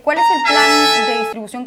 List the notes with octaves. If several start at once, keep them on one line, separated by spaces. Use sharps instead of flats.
A#5
A4 E5 G#5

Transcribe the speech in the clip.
¿cuál es el plan de distribución